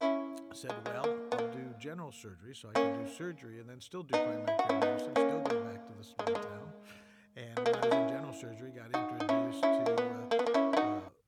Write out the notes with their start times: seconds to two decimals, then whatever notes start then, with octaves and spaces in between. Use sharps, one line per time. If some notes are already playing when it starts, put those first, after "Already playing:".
0.01 C#4 E4
0.69 G#3
0.86 G#3
1.04 A#3
1.32 B3
1.38 A#3
2.75 A#3 C#4
4.13 B3 D#4
4.47 E4
4.59 F#4
4.69 C#4 E4
4.82 B3 D#4
5.16 A#3 C#4
5.45 G#3
5.50 A#3
6.19 G#3
6.27 A#3
6.35 G#3
7.57 B3
7.66 A#3
7.73 G#3
7.82 A#3
7.91 C#4 E4
8.94 D#4 F#4
9.20 D#4
9.29 C#4 E4
9.63 C#4 E4
9.86 A#3
9.98 B3
10.31 A#3
10.39 B3
10.46 A#3
10.54 C#4 E4
10.73 E4
10.77 D#4 F#4